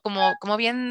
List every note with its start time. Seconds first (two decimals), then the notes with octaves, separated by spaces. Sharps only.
0.19 G#5